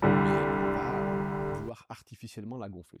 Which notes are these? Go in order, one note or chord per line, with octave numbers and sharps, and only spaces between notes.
C2 D3 G3